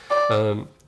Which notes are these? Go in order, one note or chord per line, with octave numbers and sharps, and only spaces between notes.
D5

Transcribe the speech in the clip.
嗯，